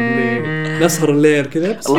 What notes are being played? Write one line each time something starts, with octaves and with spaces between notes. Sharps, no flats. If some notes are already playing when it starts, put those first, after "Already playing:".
Already playing: A#3
D#3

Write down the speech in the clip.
اللي نسهر الليل كذا بس الله